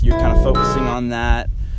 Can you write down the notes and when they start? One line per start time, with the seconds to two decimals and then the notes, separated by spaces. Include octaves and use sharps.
0.11 B1 E4
0.55 D3 G#3 E6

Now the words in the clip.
You're kind of focusing on that,